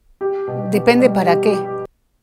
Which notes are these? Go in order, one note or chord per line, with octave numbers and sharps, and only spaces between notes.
G4
B2
B3
G3
G4
G4